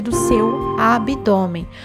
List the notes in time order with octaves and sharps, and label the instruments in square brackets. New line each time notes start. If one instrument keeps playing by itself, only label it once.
[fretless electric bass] A2 C#3 A#3 [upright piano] F4 [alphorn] G4 [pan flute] C6